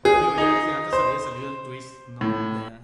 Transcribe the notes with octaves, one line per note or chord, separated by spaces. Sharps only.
G#4
D#4
C5
A2